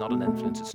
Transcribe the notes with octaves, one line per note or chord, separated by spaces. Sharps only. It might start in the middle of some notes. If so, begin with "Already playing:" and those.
Already playing: A4
B2
A3
A3